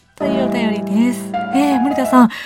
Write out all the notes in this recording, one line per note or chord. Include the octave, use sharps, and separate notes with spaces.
A2 E3 G3 D#5
F5
F#5
G#5
D#5
E5